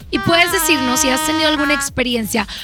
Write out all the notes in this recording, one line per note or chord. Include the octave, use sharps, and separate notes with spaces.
G4
F#4
F4
E4
D#4
C#4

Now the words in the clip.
Y puedes decirnos si has tenido alguna experiencia